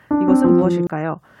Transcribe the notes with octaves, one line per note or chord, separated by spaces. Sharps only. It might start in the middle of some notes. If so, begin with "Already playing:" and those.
D4
C4
F3
F3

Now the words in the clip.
이것은 무엇일까요?